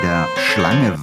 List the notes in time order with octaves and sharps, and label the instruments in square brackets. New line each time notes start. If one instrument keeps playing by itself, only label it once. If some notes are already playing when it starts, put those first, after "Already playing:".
Already playing: [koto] A#3 [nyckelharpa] C5
[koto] C4 [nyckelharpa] C#5
[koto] A4
C4
F3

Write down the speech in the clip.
der Schlange